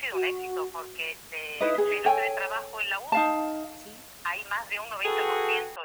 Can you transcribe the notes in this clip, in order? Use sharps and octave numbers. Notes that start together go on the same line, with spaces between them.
F#4
D#4 E4 B4 D#5
G#4
A4 C#5 G5 G#5
D#4 F5 A5
F#4 G#4 A4 B4 G5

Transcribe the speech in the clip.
sido un éxito porque de cero teletrabajo en la US hay más de un 90%